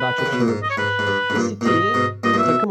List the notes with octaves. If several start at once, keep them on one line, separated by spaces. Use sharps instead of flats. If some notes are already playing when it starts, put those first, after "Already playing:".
Already playing: B4
D#3
C#3
B2
A#2
G#2
D#5
C#5
G#2 B4
G#2
G2
G#2
G2 A#2
A#2
G#2 B2 D#5
G#2 B2
G2 A#2 D#5
G2 A#2
B2 E5
B2